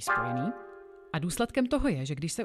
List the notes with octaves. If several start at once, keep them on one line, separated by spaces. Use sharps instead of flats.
F4 G4 G#4 D5 F5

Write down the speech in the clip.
spojený. A důsledkem toho je, že když se